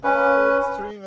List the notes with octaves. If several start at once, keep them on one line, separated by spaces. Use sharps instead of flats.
C#4 B4